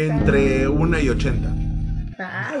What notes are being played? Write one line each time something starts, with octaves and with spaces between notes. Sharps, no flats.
D#1 G#1 G#2